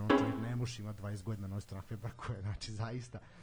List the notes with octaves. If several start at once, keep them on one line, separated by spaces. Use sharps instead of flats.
C4 C#4 E4 G#4 B4 C#5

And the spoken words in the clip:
on čovjek ne može ima 20 godina nositi onakve brkove, znači zaista.